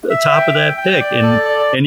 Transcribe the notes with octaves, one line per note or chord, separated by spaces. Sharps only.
E5
G5
G5
G5
D5
A4
D5